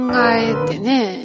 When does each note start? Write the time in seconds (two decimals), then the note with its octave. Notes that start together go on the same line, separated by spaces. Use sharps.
0.09 A#1
0.15 B4
0.24 A#4
0.55 B4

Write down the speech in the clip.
えてね。